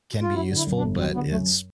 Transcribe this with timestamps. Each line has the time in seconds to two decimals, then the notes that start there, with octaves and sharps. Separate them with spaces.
0.22 F4
0.34 F#3 E4
0.50 D3
0.56 E4
0.67 F#2
0.77 D4
0.83 G1
0.98 F#3 C4
1.15 D3 B3
1.31 F#2 A3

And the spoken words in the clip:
can be useful, but it's